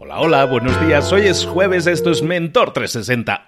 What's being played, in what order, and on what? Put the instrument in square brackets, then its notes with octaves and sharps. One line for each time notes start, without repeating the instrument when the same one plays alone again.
[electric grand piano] B4 [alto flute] E5
[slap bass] F#2 [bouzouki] F3 G#4 A4
[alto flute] A#4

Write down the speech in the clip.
Hola, hola, buenos días. Hoy es jueves, esto es Mentor 360.